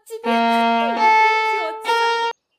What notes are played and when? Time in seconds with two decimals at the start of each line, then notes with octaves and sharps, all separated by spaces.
0.25 A#3
0.98 A4
1.85 A#4